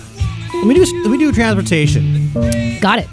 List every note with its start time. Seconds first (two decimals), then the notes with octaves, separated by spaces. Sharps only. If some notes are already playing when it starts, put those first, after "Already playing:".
0.50 F4 B5
1.50 A2
1.84 D3
2.35 B1 E2 A#3 D5